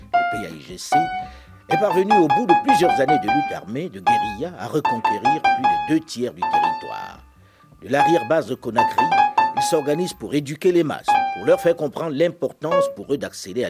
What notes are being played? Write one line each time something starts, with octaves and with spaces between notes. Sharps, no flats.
F5
F#5
G5
A5
G#5
G#5
G#5
G#5
F#5
G5
F#5
G5
G#5
A5
A5
G#5
G5
G#5
A5
G#5
A5
G#5
A5
A5
G5
G#5
A5
G#5
G#5
G5
C#5